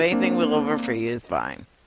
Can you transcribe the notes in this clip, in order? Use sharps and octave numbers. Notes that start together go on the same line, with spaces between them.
A#3 C4 D4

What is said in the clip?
Anything with over for you is fine.